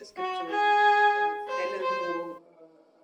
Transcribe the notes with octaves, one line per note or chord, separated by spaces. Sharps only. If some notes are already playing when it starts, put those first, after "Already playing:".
F#4
G#4
C5
C5